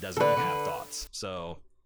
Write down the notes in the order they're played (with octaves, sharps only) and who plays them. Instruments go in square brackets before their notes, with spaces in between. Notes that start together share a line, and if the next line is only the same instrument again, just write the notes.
[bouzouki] A4
D3 B4
D3